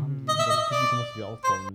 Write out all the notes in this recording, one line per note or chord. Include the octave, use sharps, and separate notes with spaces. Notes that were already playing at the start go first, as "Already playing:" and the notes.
D#5
E5
D#5
D5
C5